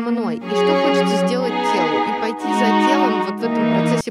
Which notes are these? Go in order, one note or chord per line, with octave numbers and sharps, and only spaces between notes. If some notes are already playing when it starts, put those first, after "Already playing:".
Already playing: A#3
F#3 C#4 G#4 C#5
B3 D#4 G#4
G#3 D#4 F#4
E3 A#3 D#4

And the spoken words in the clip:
мной и что хочется сделать телу, и пойти за телом вот в этом процессе